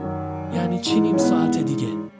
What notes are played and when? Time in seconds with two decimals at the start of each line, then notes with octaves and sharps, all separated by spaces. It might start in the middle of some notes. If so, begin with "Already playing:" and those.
Already playing: F#2 D#3 F#3
0.52 A#3
0.85 G#2 E3
1.13 C#4
1.19 B3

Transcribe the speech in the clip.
یعنی چی نیم ساعت دیگه؟